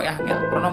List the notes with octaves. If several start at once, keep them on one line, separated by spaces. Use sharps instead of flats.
A2 E3 B4
C5
B4
A2 C5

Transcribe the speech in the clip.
ya angel, karena